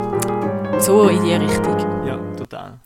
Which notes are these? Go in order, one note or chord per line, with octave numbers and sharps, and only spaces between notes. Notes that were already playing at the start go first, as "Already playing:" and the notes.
Already playing: A#2 G3 G#4
A#2 G3 G4
G#4
G#2 G3 C#5
C#5
G#2 G3 C5
G#2 F3 G#3
G#2 F3 G#3
A#4
G2 F3 G#3 G#4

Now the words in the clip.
So in die Richtung. Ja, total.